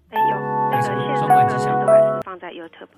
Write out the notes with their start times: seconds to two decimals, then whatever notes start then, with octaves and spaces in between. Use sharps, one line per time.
0.15 C#3 G#3 B3 F#4 A5
0.73 G#5
1.30 F#5
1.88 E5